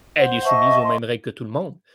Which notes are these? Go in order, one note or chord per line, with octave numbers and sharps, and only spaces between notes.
C5 F#5
D#5 E5 A5 C#6
C6